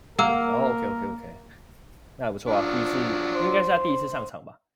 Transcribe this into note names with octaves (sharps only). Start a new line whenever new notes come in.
A#3 A#4 F#5 E6
F3 F#3 D4
C5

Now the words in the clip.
然后 OK OK OK，那还不错啊，第一次应该是他第一次上场吧。